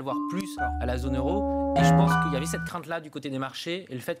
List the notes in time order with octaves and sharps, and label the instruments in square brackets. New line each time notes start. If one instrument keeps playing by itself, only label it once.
[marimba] D4 C6
D2 F#5 F#6
[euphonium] C#4
[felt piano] E2 F5 [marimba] E3 G#5 A6
[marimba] F#5 B5 [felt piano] D6 F#6